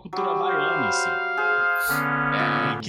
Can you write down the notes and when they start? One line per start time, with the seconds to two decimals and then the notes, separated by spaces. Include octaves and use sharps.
0.13 F#3 G3
0.49 C5 F5
1.38 G#4 C5
1.88 D3 B3 C#4
2.39 A#2